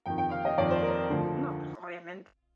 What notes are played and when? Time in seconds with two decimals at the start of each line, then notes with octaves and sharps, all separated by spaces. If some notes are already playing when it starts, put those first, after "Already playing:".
0.06 F2 D#3 G5
0.18 G5
0.31 F5
0.45 D#5
0.58 F2 D#3 D5
0.70 C5
0.83 A#4
1.10 D2 D3 F3